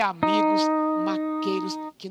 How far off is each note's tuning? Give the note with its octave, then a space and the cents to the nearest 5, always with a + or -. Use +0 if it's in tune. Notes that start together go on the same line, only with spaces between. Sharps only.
D#4 -5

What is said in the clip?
amigos maqueiros que